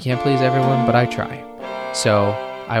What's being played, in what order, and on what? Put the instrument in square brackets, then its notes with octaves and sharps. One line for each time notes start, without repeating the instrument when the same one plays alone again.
[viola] D4 A4 [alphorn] F4
[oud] A#3 B4 E5
[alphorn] C3 [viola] G3 C5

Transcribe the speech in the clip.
can't please everyone, but I try. So I